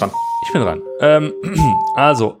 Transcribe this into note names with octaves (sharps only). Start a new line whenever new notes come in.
A#5
G4
C5
G4
A5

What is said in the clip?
dran. Ich bin dran. Ähm, also,